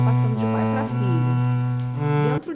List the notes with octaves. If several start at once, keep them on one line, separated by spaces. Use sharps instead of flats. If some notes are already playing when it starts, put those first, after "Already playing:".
Already playing: B2
A2
B2
D3